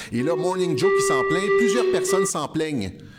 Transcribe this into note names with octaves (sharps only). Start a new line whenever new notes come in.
F#4
G4
G4
F#4
G4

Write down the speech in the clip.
Et là, Morning Joe qui s'en plaint, plusieurs personnes s'en plaignent.